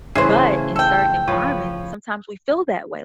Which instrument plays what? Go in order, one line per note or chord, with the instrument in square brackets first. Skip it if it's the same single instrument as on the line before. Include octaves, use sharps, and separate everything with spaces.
[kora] C#3 E3 A3 [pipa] G#4 C5
[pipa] A4 G5
[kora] F3 B4 C#5